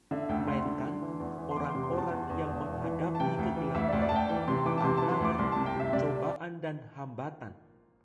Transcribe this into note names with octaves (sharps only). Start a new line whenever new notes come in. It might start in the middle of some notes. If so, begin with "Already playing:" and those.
D3 E5
D2 G5
D2 C6
D3
D3
E3
E2
E3
C6
E2 D6
C6
C3
C6
E2 A5
E2
E2
E1
E2
E3
E3
A5
C3 G5
D2
E3
D2 E5
D5
D2
D5
A5
D2 G5
E3 G5
C3 C6
E3 D6
A5
C3 C6
E3 A5
C6
D2 D6
C2 C6
C3 A5
G5
C3 E5
C3 D5